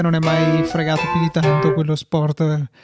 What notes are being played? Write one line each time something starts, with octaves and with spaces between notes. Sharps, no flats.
E3 B3 E4
F#5
F3 B4 A5
C3 G3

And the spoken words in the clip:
non è mai fregato più di tanto quello sport.